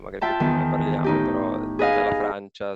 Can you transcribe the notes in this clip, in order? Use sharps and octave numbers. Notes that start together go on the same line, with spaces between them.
F4 E5 G5 A5
E2 D#3
A2 D#4 G4
G#4 B4 D#5 F5